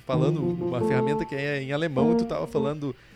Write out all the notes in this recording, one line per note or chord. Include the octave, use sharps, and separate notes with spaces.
D#3
F3
F3
F3
A3
A#3
A3